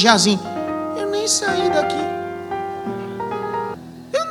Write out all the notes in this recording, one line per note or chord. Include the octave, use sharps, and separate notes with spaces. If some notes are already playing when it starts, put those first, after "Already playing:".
Already playing: G#4 G#5
G2 F3
F4 F5
D#4 D#5
D#4 D#5
G2 F3 F4 F5
G4 G5
G4 G5
F4 F5
F4 F5
G4 G5
A#2 G3
A#4 A#5
G#4 G#5
G#4 G#5
A#4 A#5